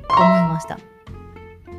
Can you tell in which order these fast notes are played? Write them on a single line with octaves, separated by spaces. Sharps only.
C6 C#6 A#5 E5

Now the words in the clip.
思いました。